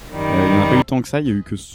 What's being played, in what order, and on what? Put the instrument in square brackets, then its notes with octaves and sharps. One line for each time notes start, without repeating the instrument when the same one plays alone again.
[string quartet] F#2 D#3 G3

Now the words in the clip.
Euh, il y en a pas eu tant que ça, il y a eu que